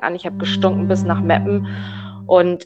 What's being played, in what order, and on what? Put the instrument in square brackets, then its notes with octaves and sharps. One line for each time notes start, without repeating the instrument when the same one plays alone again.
[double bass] G#2 G3